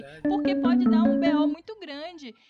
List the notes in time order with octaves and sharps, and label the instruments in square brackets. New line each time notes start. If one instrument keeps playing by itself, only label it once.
[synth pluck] D4
C#4
B3
A3
C#4
D4